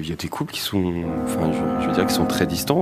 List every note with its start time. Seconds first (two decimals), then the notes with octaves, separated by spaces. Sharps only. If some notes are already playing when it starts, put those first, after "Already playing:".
1.02 D#3 F3 G#3 B3 C4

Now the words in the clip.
il y a des couples qui sont, enfin, genre, je veux dire, qui sont très distants